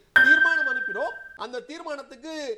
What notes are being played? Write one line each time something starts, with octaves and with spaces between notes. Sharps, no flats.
G6